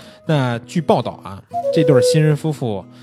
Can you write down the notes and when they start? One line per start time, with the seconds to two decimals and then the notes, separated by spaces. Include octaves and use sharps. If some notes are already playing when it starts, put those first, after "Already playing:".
1.53 F5
1.63 C#5
1.73 B4